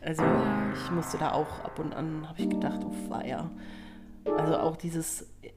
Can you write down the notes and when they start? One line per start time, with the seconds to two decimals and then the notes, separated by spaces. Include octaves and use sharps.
0.18 D#2 G#2 C3
2.39 G3 A#3 D4 D#4
4.26 D#4 F4 G#4 A4 D5